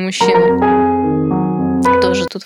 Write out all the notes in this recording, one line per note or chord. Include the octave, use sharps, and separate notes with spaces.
F#3 A#4 A#5
A#4 A#5
F2
G#4 G#5
F2
D#3
F#3
F2
F2 B4 B5